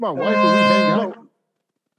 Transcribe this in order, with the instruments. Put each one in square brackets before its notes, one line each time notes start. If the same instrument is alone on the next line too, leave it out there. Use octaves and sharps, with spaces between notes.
[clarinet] G#3 [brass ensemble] C5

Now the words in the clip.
my wife, but we hang out. No.